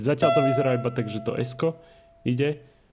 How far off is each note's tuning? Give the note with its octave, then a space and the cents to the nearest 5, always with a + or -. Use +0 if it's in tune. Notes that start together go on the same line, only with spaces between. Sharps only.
E5 +35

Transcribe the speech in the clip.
Zatiaľ to vyzerá iba tak, že to Esko ide.